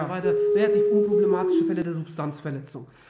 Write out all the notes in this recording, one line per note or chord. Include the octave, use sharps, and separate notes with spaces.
G#4
G#4
F#4
E4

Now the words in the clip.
und so weiter, relativ unproblematische Fälle der Substanzverletzung.